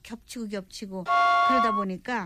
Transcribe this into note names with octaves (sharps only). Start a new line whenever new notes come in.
F5 C#6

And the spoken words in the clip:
겹치고 겹치고 그러다 보니까